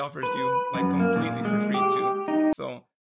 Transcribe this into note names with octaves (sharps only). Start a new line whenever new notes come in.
B4
F#2
A#3
A#2
G#3
G4
D#4